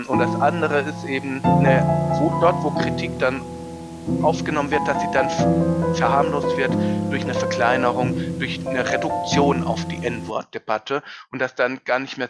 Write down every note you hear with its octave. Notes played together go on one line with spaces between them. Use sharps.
A2 F3 G#5 B5
F2 D3 F3 F5 A5
E5 G#5
E5 G#5
E5 G#5
B5
F5 A5
E2 B2 E5 G#5
E2 C3 F3
G#5 B5
F5 A5
E5 G#5
F2 E3 D5 F5
C5
B4
C5
B4
B4
G#2 F3
B4
C5
C5
B4 D5
F2 C3 E3
C5 E5
D5 F5
F5 A5
F2 E3 F5 A5